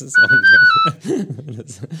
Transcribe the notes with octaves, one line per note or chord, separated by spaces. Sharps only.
F#6
F#6
G6
F#6
E6